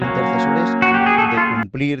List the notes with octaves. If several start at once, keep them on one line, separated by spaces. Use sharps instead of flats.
F#3 A#3 C#4
F#4
G4
G#4
A4
F4